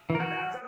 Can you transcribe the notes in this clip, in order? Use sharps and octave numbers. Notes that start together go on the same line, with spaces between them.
E3
A#4
F#4